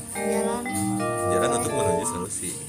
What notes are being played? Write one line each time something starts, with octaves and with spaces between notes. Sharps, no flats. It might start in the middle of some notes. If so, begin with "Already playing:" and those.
G3 G#3 G4 A#4 D5 D#5
G3 D#4
F4 A#4 D#5 F5 G5 D6
G#4 A4 D5 E5 A5
B3 A#5 D6 E6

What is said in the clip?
Jalan. Jalan Baik. untuk menuju solusi.